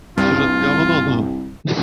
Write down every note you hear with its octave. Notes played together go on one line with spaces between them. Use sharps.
C2 G2 F4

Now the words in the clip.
Сюжет говно, но